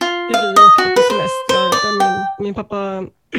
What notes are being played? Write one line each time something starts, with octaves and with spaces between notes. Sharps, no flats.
F4
F5
D#5
F#4
B4
C5
C5
D5
G5